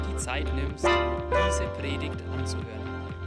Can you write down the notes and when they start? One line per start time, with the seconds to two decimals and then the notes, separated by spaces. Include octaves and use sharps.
0.84 F4 D5 F5 A5 B5 D#6
1.32 B4 D5